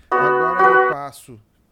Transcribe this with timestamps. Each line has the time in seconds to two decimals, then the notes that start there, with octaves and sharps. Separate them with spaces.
0.11 B3 F#4
0.59 F#4 B4